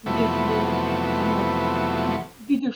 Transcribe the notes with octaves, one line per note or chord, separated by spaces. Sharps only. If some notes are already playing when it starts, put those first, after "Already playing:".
F2 C3 E3 F#3 A3 B3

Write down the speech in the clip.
если оно видишь,